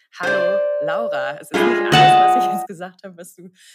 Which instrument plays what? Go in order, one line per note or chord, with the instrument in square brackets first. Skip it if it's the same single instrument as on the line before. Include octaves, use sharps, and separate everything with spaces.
[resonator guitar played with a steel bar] C5 D5
G3 G#3 F4
[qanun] D#5 F#5 A5